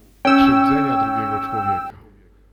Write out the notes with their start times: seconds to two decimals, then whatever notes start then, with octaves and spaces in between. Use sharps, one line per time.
0.25 C#4 G5 E6